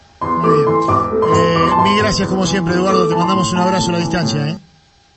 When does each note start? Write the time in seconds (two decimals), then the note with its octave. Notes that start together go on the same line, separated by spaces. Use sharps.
0.21 E2 C6
0.43 A3 D6
0.67 E3 C6
0.88 E1 D6
1.11 A3
1.22 C6
1.32 E1
1.55 E2 D6
1.63 C6
1.72 A5
1.78 E1 C6
1.99 E1
2.21 E2
2.44 E3
2.67 E2
2.89 A3 D6
3.11 E3 A5
3.21 C6
3.33 A2
3.55 A2 A5
3.78 A2
4.00 E3
4.22 A2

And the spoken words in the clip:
Muy bien. Eh, mil gracias como siempre, Eduardo, te mandamos un abrazo a la distancia, ¿eh?